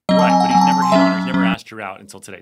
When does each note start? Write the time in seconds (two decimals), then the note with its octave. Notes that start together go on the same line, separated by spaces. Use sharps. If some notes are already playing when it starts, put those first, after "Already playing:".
0.09 F#3 C4 D#5
0.19 A5
0.30 G#5
0.40 F#5
0.50 F#3 C4 G#5
0.61 A5
0.72 A5
0.82 C6
0.92 F#3 C#4 E5
1.34 F#3 C#4